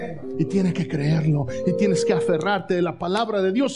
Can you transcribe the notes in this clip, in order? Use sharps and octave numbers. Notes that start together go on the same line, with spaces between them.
C4 G4
A3 C4 G4 C5
A#4
A#4
A#4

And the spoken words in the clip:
Y tienes que creerlo y tienes que aferrarte de la palabra de Dios.